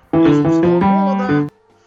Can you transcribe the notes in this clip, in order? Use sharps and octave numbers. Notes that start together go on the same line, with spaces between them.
E3
D3
E3
F3
G3
D3